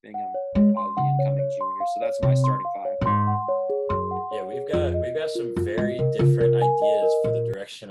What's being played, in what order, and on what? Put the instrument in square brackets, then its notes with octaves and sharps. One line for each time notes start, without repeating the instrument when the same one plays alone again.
[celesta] F#5
C#5
[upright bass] G#3 [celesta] C#5
[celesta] C6
[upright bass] C#3 [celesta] F#5
[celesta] C#5
C#5
C6
F5
C#5
[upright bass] C3 [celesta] C#5
[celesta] C6
F5
C#5
[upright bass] A#2
[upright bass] G#2 [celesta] C6
[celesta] F#5
C#5
G#4
[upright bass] F#2 [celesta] C6
[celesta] F#5
C#5
G#4
[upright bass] F2 [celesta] F4
[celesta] D#5
A#4
F4
[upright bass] F#2 [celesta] F4
[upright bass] G#2 [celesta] D#5
[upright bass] C3 [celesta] A#4
[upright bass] C#3 [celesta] F4
[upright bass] C3 [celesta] A#4
[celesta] G#5
D#5
A#4
[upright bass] A#2 [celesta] A#4